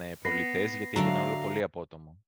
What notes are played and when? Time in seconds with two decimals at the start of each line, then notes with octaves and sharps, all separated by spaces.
0.25 B3 B4 A#6 C7
0.96 D3 F#3 A3 D4 F5 A#5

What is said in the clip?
ε, πολιτές, γιατί έγινε όλο πολύ απότομο.